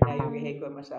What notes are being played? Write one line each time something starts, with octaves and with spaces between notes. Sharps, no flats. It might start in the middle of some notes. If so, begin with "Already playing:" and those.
A#2
B3
C3
A#3